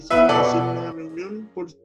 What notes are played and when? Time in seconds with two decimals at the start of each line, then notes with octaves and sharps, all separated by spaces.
0.10 B3 B4 E5
0.28 B2 A4 D5